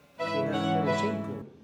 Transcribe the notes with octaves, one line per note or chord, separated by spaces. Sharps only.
G#2 E3 C#4 E4 B4 E5
C#5 F#5
B4 E5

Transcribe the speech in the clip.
era el número 5,